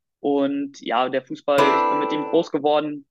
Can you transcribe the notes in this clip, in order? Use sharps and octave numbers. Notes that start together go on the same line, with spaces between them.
C4 D4 E4 A4 B4